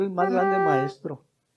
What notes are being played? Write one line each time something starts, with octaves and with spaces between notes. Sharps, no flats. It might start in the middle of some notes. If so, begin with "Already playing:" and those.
G4
B3
G4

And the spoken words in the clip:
el más grande maestro.